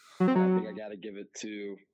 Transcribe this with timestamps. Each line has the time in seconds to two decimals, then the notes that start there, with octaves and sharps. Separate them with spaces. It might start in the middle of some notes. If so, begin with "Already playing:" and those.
0.20 F#3
0.28 C4
0.35 F#3